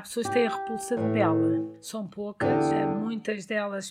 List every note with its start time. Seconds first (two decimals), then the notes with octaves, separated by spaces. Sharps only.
0.25 G4
0.97 A2 E3
2.41 E2 D3 G4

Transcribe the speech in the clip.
pessoas que têm repulsa de pele. São poucas, eh, muitas delas